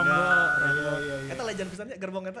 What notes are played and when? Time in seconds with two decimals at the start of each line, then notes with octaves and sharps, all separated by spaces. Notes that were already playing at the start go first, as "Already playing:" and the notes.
Already playing: F6
0.11 D#6
0.31 F#6